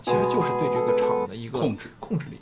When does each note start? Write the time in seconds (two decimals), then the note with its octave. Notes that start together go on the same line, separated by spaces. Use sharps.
0.07 B2 G#3 B3 G#4
0.41 G#4
0.76 A4
0.88 B4
1.02 A4